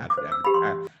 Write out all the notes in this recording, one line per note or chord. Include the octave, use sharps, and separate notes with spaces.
D6
C5
E6
G4 B5
C6